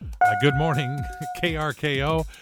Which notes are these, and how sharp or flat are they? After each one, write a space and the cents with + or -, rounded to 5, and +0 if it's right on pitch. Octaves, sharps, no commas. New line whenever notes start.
F#5 -35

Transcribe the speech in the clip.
Uh, good morning, KRKO.